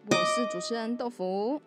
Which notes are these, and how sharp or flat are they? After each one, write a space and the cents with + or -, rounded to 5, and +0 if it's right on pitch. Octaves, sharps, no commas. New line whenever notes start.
D#5 +0 D6 +0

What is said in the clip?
我是主持人豆腐。